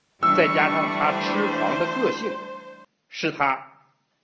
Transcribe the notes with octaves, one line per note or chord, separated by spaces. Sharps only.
E3 G3 A3 D4 C#6 E6
C5